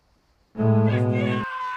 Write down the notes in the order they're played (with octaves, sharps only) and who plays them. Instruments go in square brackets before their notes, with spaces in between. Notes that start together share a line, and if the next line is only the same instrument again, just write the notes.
[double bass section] A2 G#3 [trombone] A3
[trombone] B2